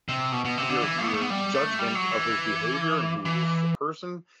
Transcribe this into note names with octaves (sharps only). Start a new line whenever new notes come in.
C3
B2
B2
C3
D3
E3
B3
A3
B3
G3
A3
G3
F#3
E3
E3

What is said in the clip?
your your judgment of his behavior and who he is as a person.